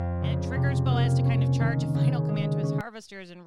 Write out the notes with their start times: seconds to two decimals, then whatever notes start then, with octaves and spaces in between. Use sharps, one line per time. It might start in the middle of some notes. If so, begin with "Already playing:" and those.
Already playing: F2 F3
0.21 C#3
0.56 C3
0.90 A#3
1.25 C#4
1.59 D#3
1.95 C#3
2.29 G#3
2.63 C#4